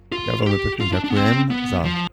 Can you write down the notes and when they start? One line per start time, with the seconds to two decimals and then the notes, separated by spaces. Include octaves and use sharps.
0.12 F4
0.47 G4
0.81 F4
0.93 D4
1.04 D4
1.10 B3
1.16 C4
1.50 B3
1.85 F3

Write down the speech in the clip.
Ja veľmi pekne ďakujem za